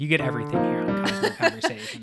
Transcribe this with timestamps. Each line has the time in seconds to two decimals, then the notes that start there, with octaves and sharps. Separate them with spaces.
0.20 D3
0.53 F3 A#3 D#4
0.88 G3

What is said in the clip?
You get everything here on Cosmere Conversations.